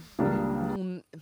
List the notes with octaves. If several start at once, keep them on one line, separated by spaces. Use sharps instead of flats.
C#2 C#3 G3 A#3 D4